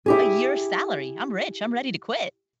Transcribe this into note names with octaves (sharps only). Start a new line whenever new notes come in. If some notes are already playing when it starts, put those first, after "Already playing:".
E4 G4 G#4